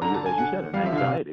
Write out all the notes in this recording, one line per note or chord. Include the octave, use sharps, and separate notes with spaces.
D3 A#5
A5
G#5
F#5
G3 F5
F3 E5
D3
C3 F5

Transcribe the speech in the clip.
as you said, an anxiety